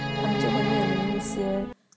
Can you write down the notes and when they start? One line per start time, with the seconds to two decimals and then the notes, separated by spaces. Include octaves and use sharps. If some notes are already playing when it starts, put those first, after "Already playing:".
Already playing: C#3 E3 A3 G#4
1.43 B3